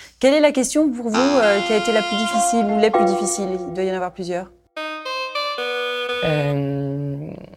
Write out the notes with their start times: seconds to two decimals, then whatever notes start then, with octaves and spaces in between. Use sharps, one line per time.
1.14 F2 B5
1.43 F4
2.31 C#4 C5 F5
2.69 A4 F5 A5
2.93 F4 B4 F5 G5 D6
4.76 D#4
5.05 C5
5.35 D5
5.58 B3
6.08 B3